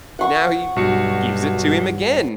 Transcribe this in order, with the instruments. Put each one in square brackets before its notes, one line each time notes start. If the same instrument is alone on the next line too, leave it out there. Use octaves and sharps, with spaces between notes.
[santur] F#5 C#6
[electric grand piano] B1 F#4 C#7 [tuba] G2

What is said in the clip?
Now he gives it to him again.